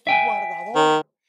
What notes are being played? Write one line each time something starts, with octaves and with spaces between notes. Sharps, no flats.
E5 G5 G#5
D#3